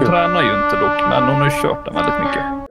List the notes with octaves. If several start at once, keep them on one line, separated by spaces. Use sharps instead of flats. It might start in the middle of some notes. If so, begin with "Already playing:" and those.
Already playing: D4
D4
C#4